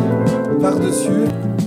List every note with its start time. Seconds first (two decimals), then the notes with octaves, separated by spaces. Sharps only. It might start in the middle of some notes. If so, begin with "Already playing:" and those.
Already playing: B2 A3 C4 D5
0.10 B4
0.20 C5
0.34 C5
0.48 D3 G#3 C4 A4
0.63 B4
0.77 B4
0.91 C5
1.05 E3 A3 D4 D5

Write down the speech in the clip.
Par-dessus,